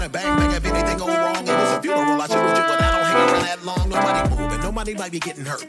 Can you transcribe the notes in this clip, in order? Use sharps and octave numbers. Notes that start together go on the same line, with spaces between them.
D4
G2 D3 A3 E4
E4
C3 G3 B3 D4 E4
D4
E3 A3 C4 E4
C3 F3 B3 D4
C3 G3 D4 E4
D4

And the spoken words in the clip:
and bang bang if anything go wrong. And it's a funeral. I shoot with you and I don't hang around that long. Nobody moving, nobody might be getting hurt.